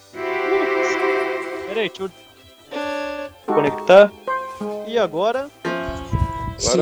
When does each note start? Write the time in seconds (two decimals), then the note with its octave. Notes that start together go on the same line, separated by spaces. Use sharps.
0.16 E4 F#4 G4 C5
2.72 D4 C#5
3.48 G#3 D#4 F#4 G4 A4
4.28 C5
4.61 G#3
5.65 F3 C#4 E5
6.12 E4 B5